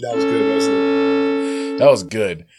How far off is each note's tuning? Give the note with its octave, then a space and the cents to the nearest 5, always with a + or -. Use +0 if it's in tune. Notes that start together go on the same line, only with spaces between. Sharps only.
C#4 +0 A4 +15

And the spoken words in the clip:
That was good, wasn't it? That was good.